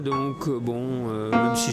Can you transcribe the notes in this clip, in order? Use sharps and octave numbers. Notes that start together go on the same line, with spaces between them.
C#6
A#3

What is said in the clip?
donc euh, bon, euh, même si